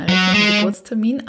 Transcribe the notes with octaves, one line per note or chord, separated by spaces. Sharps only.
F#3
G#3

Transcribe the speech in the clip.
errechneten Geburtstermin